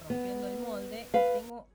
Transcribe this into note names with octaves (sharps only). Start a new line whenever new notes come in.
B3
B4 F5